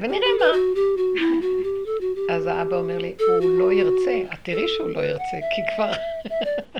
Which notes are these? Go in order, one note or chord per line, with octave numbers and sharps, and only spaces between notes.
G4
G4
B4
F#4
G4
F#4
E4
F#4
G4
A4
F#4
G4
A4
F#4
A4
B4
F#5
E5
E5
D5